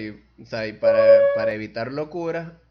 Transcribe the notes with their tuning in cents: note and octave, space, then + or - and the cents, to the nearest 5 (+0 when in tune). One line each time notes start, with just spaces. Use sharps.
C#5 +20